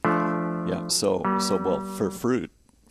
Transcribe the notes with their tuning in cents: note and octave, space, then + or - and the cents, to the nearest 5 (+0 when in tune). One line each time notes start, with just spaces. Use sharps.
F3 -25 A3 -20 D4 +0
G3 -35 A#3 +40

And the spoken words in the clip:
Yeah. So so well for fruit,